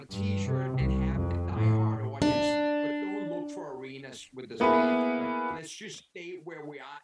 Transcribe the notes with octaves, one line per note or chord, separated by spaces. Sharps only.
G2
C3
C2
F2
A2
D4
A#3 B3 E4 G#4 B4